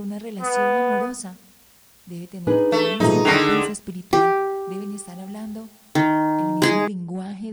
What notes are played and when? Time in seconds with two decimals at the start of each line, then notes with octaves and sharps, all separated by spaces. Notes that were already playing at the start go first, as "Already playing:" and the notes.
0.41 B3
2.47 D4 D#4 G#4 B4
2.72 A3
3.00 B2 E3 G3 A3 D#4 F4 G#4
3.25 D3 D#3 D4 A#6 C7 F7
4.13 G4
5.95 D#3
6.62 G#3 G#4